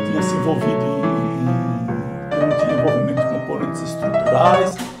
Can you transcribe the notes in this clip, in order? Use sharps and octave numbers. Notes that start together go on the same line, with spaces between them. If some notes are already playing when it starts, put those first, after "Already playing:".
Already playing: G#2 C#5
F#3
A3
E3
F3
C#2
D3 D5
D#5
D5
D#5
D5
D3 D#5
D5
C3 D#5
E3
C2 D#5
E5
D#5
G3 D5
C#5